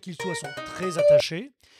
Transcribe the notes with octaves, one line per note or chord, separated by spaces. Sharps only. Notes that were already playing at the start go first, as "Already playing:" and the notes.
A#4
F#5
D#4
D#5
D5